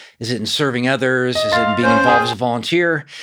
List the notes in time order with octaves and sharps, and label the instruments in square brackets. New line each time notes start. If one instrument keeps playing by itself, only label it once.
[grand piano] D#5
[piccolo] F5 [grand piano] C6 A6
[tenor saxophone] C#4 [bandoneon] C5 [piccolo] G6
[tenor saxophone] G#4 [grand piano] G5 D#6